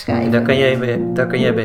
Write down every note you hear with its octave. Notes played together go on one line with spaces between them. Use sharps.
A#2
A#2
F3
A3